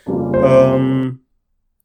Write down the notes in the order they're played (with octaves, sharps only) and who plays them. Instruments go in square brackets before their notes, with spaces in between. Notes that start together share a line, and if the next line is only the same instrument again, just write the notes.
[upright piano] F2 C#3 G3 A#3 F4
[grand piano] C5